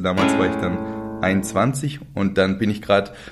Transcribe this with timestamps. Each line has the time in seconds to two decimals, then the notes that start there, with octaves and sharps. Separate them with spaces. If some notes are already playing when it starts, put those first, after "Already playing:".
0.17 A2 G#3 C#4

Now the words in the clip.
damals war ich dann 21 und dann bin ich gerade